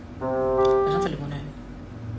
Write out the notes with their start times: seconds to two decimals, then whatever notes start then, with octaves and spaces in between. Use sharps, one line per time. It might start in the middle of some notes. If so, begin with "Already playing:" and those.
0.20 C3
0.58 G4